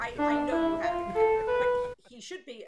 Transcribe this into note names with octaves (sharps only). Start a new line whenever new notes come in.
D4
E4
F4
A4
B4